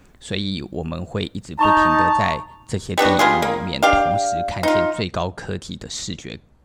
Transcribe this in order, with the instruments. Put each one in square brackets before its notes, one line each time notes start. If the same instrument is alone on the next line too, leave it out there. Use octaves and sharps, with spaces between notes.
[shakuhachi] D#4 [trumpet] A5 [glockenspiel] A#5 C#6 F7
[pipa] G3 B3 D4 F#4
G3 F4 G#4
A#3
D4 G4 F5
D#4 F4